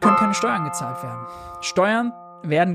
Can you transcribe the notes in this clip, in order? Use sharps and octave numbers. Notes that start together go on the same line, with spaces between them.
F3 C6 E6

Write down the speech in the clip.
können keine Steuern gezahlt werden. Steuern werden